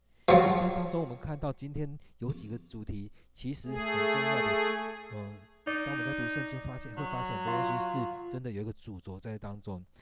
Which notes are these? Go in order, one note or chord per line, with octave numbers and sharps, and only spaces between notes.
F3 F#3
A3 G#4
D#4 D5
F#3
F4